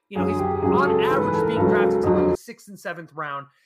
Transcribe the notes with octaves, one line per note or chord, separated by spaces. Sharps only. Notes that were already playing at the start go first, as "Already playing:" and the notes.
F#2 D3 F#3 G#4
G4
G4
C#2 C#3 F#3 G#4
A4
G#2 E3 B4
B4
A4
A#4
C#2 C#3 F#3 A4
F2 D3 F#3